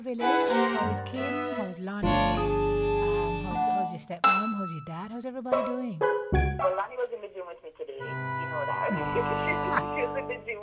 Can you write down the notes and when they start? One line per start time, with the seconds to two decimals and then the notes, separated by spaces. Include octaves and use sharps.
0.19 D4 E4 G#4 B4 F#5
0.48 A#3 G4 A#4 C5 F#5 A#5
0.81 G2
1.15 B3 E5
2.03 G1 F3 D4 F4 C5 C#5
2.37 D4 G#4 A5 D#6
3.51 A3 F#5
4.24 E6
5.52 C5 C#5 D#5 B5 C#6 E6
6.01 G#4 B4 C5 G#5 B5 F#6
6.32 C#2 F#4 F#5 G#6 D7
6.59 E5 G5 C#6 E6
8.00 G#2 C3 B4 B5
8.96 G1 D3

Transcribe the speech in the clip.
village? How is Kim? How's Lonnie? Um, how's how's your stepmom? How's your dad? How's everybody doing? Well, Lonnie was in the gym with me today. You know that. she's, she was in the gym